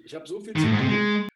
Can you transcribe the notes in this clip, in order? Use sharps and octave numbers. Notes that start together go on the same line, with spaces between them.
D#3
A2
G#2
C3
G#3